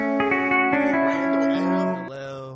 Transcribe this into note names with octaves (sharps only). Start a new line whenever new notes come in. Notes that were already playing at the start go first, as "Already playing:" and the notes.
Already playing: A3 C#4
G#4
C#4 F#4
F#4
C#4 D4
E4
C#4
F#3